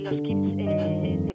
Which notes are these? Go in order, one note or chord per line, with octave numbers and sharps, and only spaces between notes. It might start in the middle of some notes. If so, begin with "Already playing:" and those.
Already playing: D3
D3
G2
G2
D#3 D#5
D#3
F2